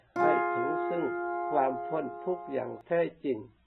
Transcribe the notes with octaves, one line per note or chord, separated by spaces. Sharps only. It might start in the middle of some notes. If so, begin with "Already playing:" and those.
F4 G#4